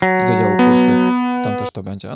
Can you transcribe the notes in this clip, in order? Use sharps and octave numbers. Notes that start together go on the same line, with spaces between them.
F#3
B3